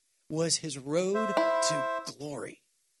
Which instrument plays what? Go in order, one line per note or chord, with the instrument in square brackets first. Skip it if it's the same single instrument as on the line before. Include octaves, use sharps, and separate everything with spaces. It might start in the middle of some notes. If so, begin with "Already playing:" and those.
[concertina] C5 E5
[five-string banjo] E4